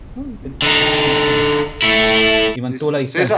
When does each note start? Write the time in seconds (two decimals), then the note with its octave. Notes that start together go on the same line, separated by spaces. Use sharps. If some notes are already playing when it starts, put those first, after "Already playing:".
0.62 D3 D#4
1.82 A3 E4